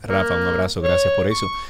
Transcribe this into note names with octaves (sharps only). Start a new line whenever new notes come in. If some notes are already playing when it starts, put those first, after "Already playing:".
A#3
C#5
C#6